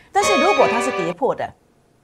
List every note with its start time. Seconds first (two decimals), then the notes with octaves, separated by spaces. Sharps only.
0.21 C#5 D#5 C#6 D#6
0.58 B3 G4 D5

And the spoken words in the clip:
但是如果它是跌破的，